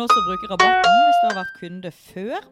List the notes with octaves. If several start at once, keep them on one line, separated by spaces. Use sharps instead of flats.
D#6
F#4
F5
G6